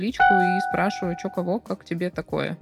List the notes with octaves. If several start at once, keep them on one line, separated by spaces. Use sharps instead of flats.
F#5 G5 F#6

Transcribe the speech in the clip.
личку и спрашиваю, что кого, как тебе такое.